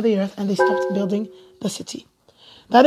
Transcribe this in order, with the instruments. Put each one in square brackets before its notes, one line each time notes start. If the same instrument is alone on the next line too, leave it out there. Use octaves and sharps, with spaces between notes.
[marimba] F#4 C5 G#5 B5 G6